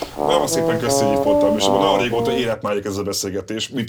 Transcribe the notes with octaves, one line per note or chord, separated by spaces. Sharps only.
D2
E3
C#3
D4
G2
A#3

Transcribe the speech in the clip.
Nagyon szépen köszönjük, hogy itt voltál, és nagyon régóta élet már ez a beszélgetés, mint